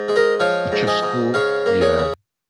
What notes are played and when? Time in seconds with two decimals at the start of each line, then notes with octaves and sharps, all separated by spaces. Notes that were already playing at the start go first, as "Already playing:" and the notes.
Already playing: G#2
0.08 G#3
0.16 A#4 D#5
0.40 F3 C#5 F5
0.72 G#2
0.87 D#5 G#5
1.03 G#2
1.34 C#3 C#5 F5
1.66 A#3
1.81 G#4 C#5
1.98 C#3